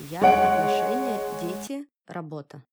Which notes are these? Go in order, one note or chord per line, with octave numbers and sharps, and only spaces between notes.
G#3 C#5 F#5 D7